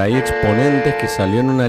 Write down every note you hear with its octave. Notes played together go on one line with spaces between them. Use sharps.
A#2 A#3 A4 B4 A5